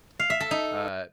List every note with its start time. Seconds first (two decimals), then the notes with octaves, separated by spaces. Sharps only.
0.19 F5
0.30 E5
0.40 A4
0.51 D#4